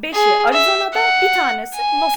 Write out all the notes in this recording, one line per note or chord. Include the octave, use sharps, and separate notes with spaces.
G#4
E5
F#5
G#5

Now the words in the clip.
5'i Arizona'da bir tanesi Los